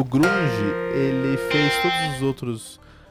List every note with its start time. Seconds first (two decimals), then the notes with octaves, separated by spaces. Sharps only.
0.23 F3 A#4
1.51 C4